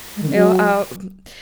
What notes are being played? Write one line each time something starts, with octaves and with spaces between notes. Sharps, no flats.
G#3
D#3
C#3
F#3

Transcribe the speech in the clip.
Jo, a